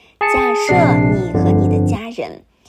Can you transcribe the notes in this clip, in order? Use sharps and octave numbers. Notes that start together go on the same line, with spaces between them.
G#4 A5 C#7
A#1 C3 D4 C7
G1 F2 D3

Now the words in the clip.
假设你和你的家人。